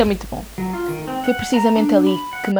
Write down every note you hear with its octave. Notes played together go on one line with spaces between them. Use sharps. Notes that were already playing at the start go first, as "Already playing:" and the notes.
F#3
F4
D#3
C4
F#5
A#5
D4
B5
F#5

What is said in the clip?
é muito bom. Foi precisamente ali que me